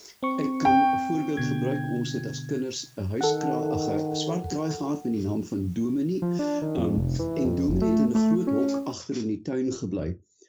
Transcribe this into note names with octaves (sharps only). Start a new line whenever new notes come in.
C4 C#6
G5
B2 D3 G#6
D#3 A4 F#5
F3
D4
D#3
F2
F1
E3
F2
F#1
A3
A3
C#4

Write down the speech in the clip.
Ek kan 'n voorbeeld gebruik. Ons het as kinders 'n huiskraai, 'n swart kraai gehad met die naam van Dominie. Um en Dominie het in 'n groot hok agter in die tuin gebly.